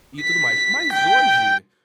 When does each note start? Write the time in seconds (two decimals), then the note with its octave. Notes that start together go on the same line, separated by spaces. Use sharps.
0.22 B6
0.93 G5